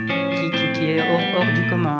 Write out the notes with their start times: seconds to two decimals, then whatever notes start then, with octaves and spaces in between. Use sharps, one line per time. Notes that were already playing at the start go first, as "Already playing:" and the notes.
Already playing: A2
0.09 F3 C#4
0.32 F3
0.53 A2 C4
0.75 A2
0.97 G3 B3
1.19 G3
1.41 A#2 A3
1.63 A#2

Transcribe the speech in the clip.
qui, qui, est hors, hors, du commun.